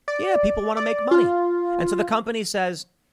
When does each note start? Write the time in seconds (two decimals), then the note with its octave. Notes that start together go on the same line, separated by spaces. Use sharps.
0.08 D5
0.77 D5
1.11 F4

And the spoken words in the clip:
Yeah, people want to make money. And so the company says,